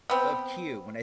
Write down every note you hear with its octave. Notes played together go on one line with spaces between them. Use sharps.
B3 C4